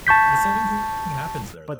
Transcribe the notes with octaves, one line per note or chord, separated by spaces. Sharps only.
A5 C#6 G6 B6